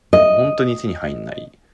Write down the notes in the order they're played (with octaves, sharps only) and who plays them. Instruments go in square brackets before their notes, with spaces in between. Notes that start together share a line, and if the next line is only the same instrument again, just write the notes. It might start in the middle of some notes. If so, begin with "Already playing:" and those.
[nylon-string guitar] D#5